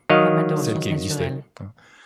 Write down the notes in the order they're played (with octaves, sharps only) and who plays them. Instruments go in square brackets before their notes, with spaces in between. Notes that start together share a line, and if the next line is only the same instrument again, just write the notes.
[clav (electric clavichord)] D#3 F#3 D#5 F5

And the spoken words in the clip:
pas mal de ressources qui existaient. Hein.